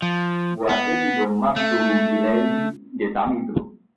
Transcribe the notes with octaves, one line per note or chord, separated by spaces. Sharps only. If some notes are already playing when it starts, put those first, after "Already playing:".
F3
B3
A3